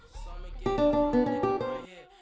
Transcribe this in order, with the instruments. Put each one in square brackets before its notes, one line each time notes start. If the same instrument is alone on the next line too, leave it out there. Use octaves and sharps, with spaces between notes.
[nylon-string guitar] G4
D4
D4
B3
C#4
G4
C5